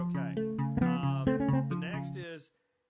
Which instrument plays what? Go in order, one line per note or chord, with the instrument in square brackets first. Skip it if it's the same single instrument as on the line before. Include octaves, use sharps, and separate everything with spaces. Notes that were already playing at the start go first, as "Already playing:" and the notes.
Already playing: [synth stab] F3
C#3
A3
C#3
[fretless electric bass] A#3
[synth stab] F3 [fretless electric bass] B3
[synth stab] C#3
[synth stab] A3 [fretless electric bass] C4
[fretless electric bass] C#4
[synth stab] C#3 [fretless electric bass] C4
[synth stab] F3
C#3